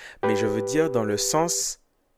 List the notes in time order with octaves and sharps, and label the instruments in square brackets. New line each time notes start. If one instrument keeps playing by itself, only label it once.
[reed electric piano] G4 B4